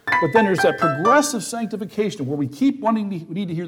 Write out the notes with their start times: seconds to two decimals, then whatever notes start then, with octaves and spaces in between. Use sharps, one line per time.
0.07 A6
0.12 B5 B6
0.35 A5 A6
0.58 G5 G6
0.82 E5 E6
1.05 D5 D6